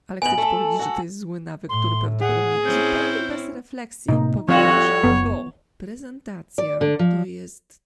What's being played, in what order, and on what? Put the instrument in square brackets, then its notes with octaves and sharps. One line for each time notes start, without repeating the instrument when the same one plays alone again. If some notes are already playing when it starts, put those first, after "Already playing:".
[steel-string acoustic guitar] G#2 B3 [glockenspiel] G#5 F#7
[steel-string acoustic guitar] A3 A4
F#4 A4
[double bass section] A2 [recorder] C6
[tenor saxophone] G#4 [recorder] F#5
[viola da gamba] C4 C#4 E4 [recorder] G6
[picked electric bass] A2 C3 A#3 [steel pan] D#4
[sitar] A2 G3 F#4 [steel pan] F3 F4 [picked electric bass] C4 [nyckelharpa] C#5
[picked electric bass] F#1 [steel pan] B3
[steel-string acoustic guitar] D5
D3
F3